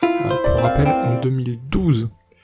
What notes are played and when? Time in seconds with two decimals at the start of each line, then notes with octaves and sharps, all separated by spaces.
0.02 E4 F4
0.31 C5
0.44 D5
0.58 C4
0.64 F5
0.86 C4 G5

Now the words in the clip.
pour rappel, en 2012,